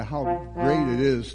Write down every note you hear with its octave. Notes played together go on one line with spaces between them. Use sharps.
F3
F3